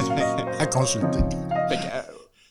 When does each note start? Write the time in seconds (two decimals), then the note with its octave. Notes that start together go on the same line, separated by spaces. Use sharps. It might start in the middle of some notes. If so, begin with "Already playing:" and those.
Already playing: A#2 F#3 C#4 C#6
0.10 F5
0.20 D#5
0.47 C5
0.64 C5
0.75 C#5
1.01 C#3 F3 C4 D#4 C#5
1.51 F5
1.55 D#5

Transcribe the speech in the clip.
à consulter. Fait que, euh,